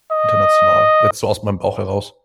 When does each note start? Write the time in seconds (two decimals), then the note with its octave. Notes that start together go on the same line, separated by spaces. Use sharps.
0.11 D#5